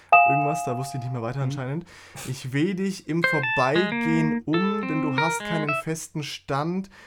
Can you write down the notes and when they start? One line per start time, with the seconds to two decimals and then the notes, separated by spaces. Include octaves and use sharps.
0.12 F5 G#5 D#6 E7
3.24 C5
3.43 A5
3.76 G#3
3.92 A#3
4.54 A4
4.83 C4
5.18 A#4
5.40 G#3
5.69 E5